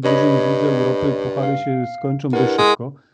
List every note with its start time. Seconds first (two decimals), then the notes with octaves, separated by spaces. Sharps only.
0.04 G2 C#5 D#5 B5
1.43 F5
2.33 G2 E4 A#4 F#5
2.58 G#3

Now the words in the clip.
drużyn w Lidze Europy puchary się skończą dość szybko,